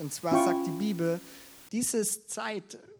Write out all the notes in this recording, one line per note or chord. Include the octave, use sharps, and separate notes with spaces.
C#4 E4 F4 G5 C#6